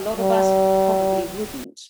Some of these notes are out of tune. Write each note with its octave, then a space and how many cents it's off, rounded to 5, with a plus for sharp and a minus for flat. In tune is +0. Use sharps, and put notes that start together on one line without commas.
G3 -40